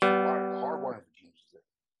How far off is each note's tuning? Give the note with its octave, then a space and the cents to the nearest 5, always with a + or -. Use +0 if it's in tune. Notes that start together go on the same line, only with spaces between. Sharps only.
G3 -25 B3 +0